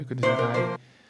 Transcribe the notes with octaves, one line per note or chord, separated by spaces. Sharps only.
C3 C5
A#4
F3 A#3 C5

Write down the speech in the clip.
je kunnen zeggen. Hij,